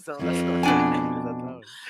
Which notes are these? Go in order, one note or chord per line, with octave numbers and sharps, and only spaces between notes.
F2
B2 D4 G#5